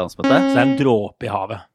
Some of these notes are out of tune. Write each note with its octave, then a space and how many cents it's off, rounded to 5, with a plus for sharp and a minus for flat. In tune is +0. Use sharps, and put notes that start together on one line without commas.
C#4 -35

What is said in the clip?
landsmøtet? Så det er en dråpe i havet.